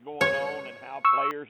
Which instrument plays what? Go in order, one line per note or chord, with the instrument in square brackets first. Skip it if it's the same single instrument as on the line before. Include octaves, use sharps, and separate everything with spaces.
[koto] C#5
[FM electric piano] C#6 E6